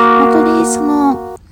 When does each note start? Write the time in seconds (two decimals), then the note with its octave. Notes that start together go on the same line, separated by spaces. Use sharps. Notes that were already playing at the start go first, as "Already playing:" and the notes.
Already playing: A#3 F#4